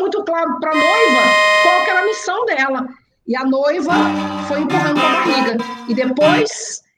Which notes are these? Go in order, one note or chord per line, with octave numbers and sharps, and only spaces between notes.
D#5 C6
F#2 G3
D3 D4 F4
G3 B3 C4
A3 C4 B4
A#3
C#3 F#3 G3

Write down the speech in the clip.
muito claro para a noiva qual era a missão dela. E a noiva foi empurrando com a barriga. E depois